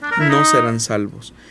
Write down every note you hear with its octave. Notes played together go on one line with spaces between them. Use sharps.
D4
A#4
E4
D#4